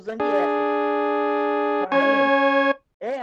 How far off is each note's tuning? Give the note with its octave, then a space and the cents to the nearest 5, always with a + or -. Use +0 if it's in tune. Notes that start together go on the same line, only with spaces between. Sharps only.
D4 +0 G#4 +0
C#4 +0 C#5 -25 G#5 +0